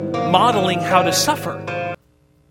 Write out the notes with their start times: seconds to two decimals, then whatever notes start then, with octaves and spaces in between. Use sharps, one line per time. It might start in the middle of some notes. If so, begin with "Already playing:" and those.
Already playing: G#2 D#3 G3 B3 E4
0.14 A#3
0.52 F3
0.91 F#3
1.68 F3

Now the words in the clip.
modeling how to suffer.